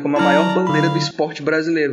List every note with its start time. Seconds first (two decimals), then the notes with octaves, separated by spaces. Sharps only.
0.16 F#3 E4 D5 A5 A#5 F6
0.67 D3 F5 B5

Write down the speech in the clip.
como a maior bandeira do esporte brasileiro.